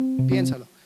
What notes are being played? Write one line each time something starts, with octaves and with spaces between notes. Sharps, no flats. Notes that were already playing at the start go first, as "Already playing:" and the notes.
Already playing: C4
C3
C4